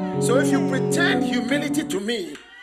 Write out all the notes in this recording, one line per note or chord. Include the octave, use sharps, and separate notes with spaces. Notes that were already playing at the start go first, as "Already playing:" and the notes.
Already playing: F#3 D4
C#3
C#4
F#3
C#3
C#4
B3
B3
D3
D3